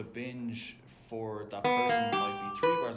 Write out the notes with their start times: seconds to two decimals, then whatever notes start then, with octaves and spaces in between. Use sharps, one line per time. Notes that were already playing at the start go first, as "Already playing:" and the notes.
1.64 B3
1.89 A#3
2.12 G4
2.63 B4